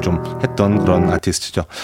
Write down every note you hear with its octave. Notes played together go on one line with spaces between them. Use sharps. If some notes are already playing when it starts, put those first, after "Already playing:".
Already playing: E2 B2 G3
G1 G2 E3 G3 F#4
G4
F#4